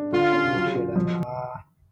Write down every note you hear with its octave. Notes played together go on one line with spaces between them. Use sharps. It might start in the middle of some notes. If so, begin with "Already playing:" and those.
Already playing: D4
D3 F4
C#4
F#3
F4
F3